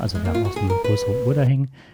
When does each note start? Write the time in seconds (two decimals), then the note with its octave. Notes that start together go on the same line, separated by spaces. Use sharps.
0.15 G#3
0.25 A#3
0.34 F4
0.45 F#4
0.56 G#4
0.70 A#4
0.84 B4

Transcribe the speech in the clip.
Also wir haben auch so eine größere Uhr da hängen